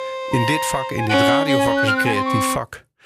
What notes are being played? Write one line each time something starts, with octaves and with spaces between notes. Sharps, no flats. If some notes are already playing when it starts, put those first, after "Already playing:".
Already playing: C5
A#5
G#5
C#4 F#5
C#4
G#5
A#5
F#6
C4 F6
F#6
G#5
C6
C#6